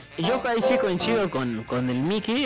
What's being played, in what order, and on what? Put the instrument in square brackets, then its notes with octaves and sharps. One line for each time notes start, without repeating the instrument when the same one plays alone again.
[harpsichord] G3 A#3 E4
[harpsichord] G3 A#3 E4 [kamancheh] C5
[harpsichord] A#2 F3 A3 D4 F4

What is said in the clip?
Yo ahí sí coincido con, con el Mickey.